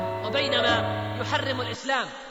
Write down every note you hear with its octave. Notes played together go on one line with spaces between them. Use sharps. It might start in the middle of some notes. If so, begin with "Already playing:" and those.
Already playing: G#2 F#3 E5
A3
C#5
D5
E5
G#2 F#5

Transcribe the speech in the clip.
وبينما يحرم الإسلام